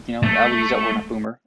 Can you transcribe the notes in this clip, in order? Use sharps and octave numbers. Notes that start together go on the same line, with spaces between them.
A3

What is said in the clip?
you know, I would use that word, not boomer.